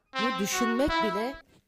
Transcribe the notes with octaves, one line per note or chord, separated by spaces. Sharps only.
C4
F#4
E4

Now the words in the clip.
düşünmek bile